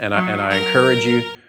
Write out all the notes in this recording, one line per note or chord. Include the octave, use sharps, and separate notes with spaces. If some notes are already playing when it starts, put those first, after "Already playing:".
F#3
A#4